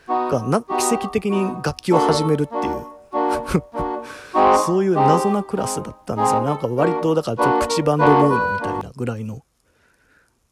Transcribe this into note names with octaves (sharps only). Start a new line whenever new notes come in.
B3 D#4 F#4
B3 D#4 F#4 G4
B3 D#4 F#4
A#3 D4 F#4 A4
A#3 D4 F#4
A#3 D4 F#4
A#3 D4 F#4
G#3 C4 D#4 F#4
G#3 C4 D#4 G4
G#3 C4 D#4
G#3 C4 D#4 G#4
A4
A#3 D4 F#4 A#4
A#3 D4 F#4 B4
A#4
A#3 D4 F#4 B4
B4
A#3 D4 F#4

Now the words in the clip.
が、な、奇跡的に楽器を始めるっていうそういう謎なクラスだったんですよ。なんか割と、だからちょっとプチバンドブームみたいなぐらいの。